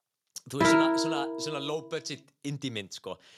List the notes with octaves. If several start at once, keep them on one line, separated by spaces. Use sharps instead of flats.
E4 A#4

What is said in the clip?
þú veist, svona, svona, svona low budget indie mynd sko.